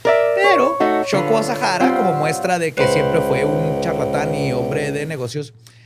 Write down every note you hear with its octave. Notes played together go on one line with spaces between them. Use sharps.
A#4 D5 E5
C#5
A3 D#4 F#4
D3 F4 B4
G3 C4 F4 F#5
C#2 B4 C5 B5